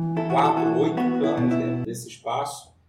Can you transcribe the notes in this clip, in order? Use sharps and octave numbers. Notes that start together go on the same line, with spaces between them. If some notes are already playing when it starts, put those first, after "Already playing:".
Already playing: E3
E4 A4
F#4
A4
E3 F#4
B3 F#4
E4
B2
E4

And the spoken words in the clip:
4, 8 camas dentro desse espaço,